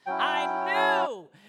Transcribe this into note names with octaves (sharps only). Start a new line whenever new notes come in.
F#3 C#4 E4 G5
A5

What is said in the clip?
I knew